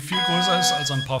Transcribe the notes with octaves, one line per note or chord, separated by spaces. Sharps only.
F#5 B5 G#6